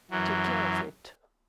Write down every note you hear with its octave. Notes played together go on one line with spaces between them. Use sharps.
F#2 E3 F#3